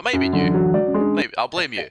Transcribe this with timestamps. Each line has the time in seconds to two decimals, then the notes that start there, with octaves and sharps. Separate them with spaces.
0.13 F#2
0.33 D3 F#3
0.43 E3
0.53 E3 F#3
0.64 E3
0.74 G#3 D5
0.88 C#4
0.94 G#3
1.01 D4